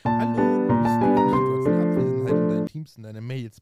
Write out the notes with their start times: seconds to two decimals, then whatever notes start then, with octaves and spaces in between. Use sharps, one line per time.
0.05 A#2 A5
0.37 G3 B3 D4 A5
0.69 A#2 A#5
0.85 A5
1.01 G3 B3 D4 G#5
1.17 A#5
1.32 C3 C6
1.65 F3 A3 D4
1.96 C3
2.28 F3 A3 D4